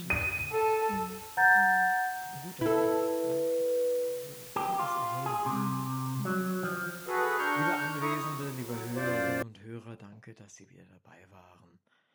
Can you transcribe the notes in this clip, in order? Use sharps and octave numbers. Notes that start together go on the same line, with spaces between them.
D#7
A4
F#5 A#5 G6 A6
E4 A4 B4
G4
F4
G#4
C3
F#3
F3
F#4 G#4 A4 B4
D4 A#5 C#6 F6 G6
E4 A#5 C#6 D#6
F2
F#3
F#2 F4 C5 D5